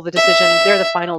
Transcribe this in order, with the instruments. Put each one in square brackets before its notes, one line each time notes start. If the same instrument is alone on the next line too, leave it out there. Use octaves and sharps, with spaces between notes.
[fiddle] E5